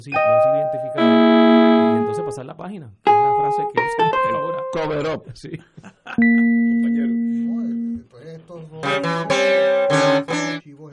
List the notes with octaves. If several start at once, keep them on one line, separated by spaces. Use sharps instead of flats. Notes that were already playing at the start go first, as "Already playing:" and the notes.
D#5 G5 D#7
A#3 E4 G#4
G#4
A#4
A4
C5
A#3 B6
C#3 G3
E3
G3 C4 C#5
D3 D#3 C#4
E3 B3 D4